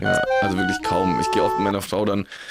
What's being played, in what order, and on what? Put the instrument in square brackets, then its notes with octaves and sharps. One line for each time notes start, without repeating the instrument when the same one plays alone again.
[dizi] D#5 [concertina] F#5
[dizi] C5
[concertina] G5
[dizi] D#4
[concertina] F#5
[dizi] D#4
D#4
[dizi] E4 [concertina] A4
[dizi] F#4